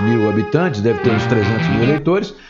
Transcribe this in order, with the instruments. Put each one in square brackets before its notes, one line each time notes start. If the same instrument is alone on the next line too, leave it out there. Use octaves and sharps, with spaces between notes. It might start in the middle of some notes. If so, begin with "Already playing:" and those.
Already playing: [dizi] G#4
G#4
G4
[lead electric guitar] G#2 [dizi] F4
[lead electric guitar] A#2 [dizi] G4
[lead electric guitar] A#2
E3
C#3
G#3